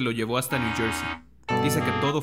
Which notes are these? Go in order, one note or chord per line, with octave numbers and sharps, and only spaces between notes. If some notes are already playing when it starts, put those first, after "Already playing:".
E2 C#4 D#4
G2 B2 A4 D5
A#3 C4 G#4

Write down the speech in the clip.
lo llevó hasta New Jersey. Dice que todo